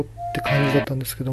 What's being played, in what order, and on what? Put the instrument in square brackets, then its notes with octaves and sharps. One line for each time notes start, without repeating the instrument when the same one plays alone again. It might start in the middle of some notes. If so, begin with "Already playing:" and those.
[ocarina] F5
[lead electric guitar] A2 [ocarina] D#5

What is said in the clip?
って感じだったんですけど。